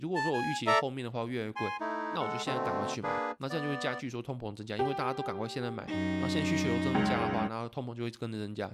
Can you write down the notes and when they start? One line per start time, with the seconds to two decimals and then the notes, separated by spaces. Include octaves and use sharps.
0.16 A5
0.34 G#5
0.67 A4 D5 E5 A#5
1.56 G#5 C6
1.80 A3 D#4 E4
2.20 G#3 A4 F#5
2.46 B2 D3 A3 C4
3.03 A#3 D4 G#4 B4
3.50 B3 D5
4.79 G4
5.88 F#2 D#4
6.95 C#2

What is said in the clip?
如果说我预期后面的话越来越贵。那我就现在赶快去买，那这样就会加剧说通膨增加，因为大家都赶快现在买，然后现在需求又增加的话，然后通膨就会跟着增加。